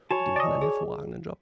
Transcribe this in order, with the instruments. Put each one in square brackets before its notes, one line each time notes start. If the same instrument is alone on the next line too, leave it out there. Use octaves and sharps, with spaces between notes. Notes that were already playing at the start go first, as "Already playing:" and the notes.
[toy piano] F#4 [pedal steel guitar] C#5 G#5 A5
[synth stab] D5 D#5
[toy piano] G#4